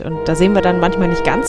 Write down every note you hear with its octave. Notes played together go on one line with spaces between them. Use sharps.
G#2 E3 A#4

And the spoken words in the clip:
Und da sehen wir dann manchmal nicht ganz